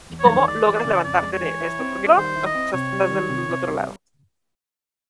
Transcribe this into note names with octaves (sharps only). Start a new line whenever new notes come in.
E2
C#5
D#3
G#3 D5
E3
D5
C#3
F2 D5
G#3
C#5
E3
E4
C4
G3
D#3 C5
E4
D#5
C4
C3 C#5
G3
D#3
C3
C3
G3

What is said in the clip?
¿Y cómo logras levantarte de, esto? Porque no, o sea, estás del otro lado.